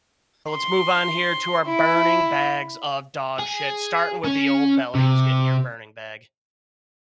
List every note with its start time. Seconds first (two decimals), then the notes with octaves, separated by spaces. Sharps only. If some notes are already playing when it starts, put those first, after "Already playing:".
0.50 C6
1.65 E4
3.39 G#4
4.24 C#4
4.95 C3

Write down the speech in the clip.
So let's move on here to our burning bags of dog shit, starting with the old belly who's getting your burning bag.